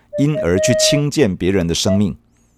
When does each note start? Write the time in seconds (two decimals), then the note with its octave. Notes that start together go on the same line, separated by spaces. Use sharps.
0.13 D5
0.34 D#5
0.55 D#5
1.86 E5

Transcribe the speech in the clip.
因而去轻贱别人的生命。